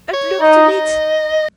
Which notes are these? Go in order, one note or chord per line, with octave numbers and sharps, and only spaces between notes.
C#5
D#4 D#5